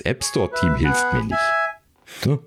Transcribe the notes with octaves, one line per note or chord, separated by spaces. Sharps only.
G#4 C#5
B4 E5
B3 G#4 F#5 B5
E5 G#5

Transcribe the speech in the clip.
App Store-Team hilft mir nicht. Ne?